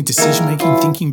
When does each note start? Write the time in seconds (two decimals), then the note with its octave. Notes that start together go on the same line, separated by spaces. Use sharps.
0.18 D#3 E3 G#3 A#3 A#4
0.60 E3 F#3 E4 F4